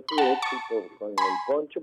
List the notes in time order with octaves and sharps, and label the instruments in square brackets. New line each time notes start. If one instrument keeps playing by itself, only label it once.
[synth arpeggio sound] B5
F#5 A5
A5 C#6
G#5 B5